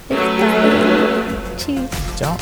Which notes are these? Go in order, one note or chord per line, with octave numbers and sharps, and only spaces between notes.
F#3 A3 C#4 B4